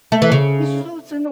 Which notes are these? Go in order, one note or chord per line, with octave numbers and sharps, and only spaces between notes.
A3
E3
C#3